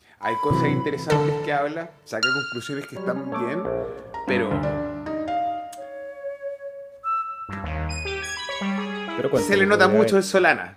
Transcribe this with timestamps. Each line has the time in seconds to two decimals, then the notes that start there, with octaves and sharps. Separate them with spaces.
0.22 B5
0.50 C3 E3 F#3
1.10 D3 A4
2.23 F6
2.95 F#3 G3 C#5
3.16 C#4
3.32 A3 C#5 D6
3.65 A#1
4.14 A#5
4.28 G2
4.51 D2
4.63 D4
5.06 D#4
5.28 F5
5.77 C#5
7.04 E6
7.49 G2
7.63 D#2
7.89 D#7
8.05 G4
8.22 G#6
8.37 B5
8.49 C#5
8.61 G3
8.78 G#4
8.93 G#4
9.08 E4
9.36 D4 A#4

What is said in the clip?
hay cosas interesantes que habla, saca conclusiones que están bien, pero Pero se le nota mucho el Solana.